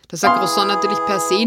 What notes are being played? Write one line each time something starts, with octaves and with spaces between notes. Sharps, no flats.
E3 G#4 F5 G5 C6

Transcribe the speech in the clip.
Dass ein Croissant natürlich per se